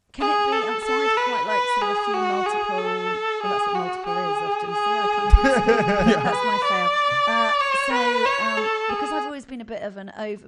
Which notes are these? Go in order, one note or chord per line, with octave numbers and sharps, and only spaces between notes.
G#4
A4
A4
B4
B4
G#4
F#4
G#4
A4
G#4
F#4
G#4
G#4
G#4
B4
D5
C#5
B4
C#5
A4
G#4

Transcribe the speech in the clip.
Can it be? Um, so I'd quite like sort of a few multiple. Well, that's what multiple is often. See, I can't even speak. That's my fail. Uh, so um, because I've always been a bit of an over.